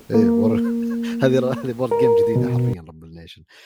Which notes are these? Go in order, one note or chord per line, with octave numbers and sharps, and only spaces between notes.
A#3
A#4
B2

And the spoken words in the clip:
إيه ور... هذه هذه board game جديدة حرفيا Rumble Nation